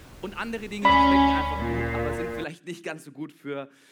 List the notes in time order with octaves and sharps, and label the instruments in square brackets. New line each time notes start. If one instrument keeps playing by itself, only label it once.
[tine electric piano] D2 D5 [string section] C#4 [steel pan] B5
[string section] A#2